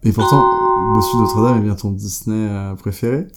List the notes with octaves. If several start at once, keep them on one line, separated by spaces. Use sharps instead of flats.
F#4 G5 A#5 C6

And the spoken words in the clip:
Et pourtant, euh, Bossu Notre-Dame est bien ton Disney euh, préféré?